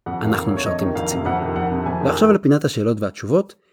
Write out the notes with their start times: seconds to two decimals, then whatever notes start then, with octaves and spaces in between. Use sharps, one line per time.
0.06 F2 F#5
0.21 D#3 F5
0.36 F2
0.46 C#5
0.51 C3
0.57 C#5
0.66 F2 D#5
0.81 D#3
0.95 F2 F5
1.11 C3
1.25 F2 F#5
1.41 D#3
1.55 F2 F#5
1.71 C3
1.86 F2 G#5
2.01 D#3